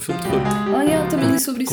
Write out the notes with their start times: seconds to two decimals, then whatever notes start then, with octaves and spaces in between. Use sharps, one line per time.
0.09 F3 F4
0.25 C#2 B2 G3 G4
0.45 G#3 G#4
0.66 G3 G4
0.87 C#2 B2 F3 F4
1.18 E3 E4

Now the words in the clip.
filme de terror. Ah, yeah, também li sobre isso.